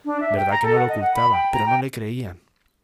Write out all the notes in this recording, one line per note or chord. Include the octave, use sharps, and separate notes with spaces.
D4
E5
G5
A#5
A4
F#5
D#5
F#5
B5
G5
A#5
G5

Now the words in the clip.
Verdad que no lo ocultaba, pero no le creían.